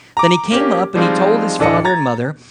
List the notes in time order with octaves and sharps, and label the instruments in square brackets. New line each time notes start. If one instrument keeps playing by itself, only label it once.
[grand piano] A#5 D6
A#3 C#4 G4
F3 G3 G#3 C4 D#4 F4
D1 E3 D4 A4 D#5 C#7
A#5 G#6 A6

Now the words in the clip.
Then he came up and he told his father and mother,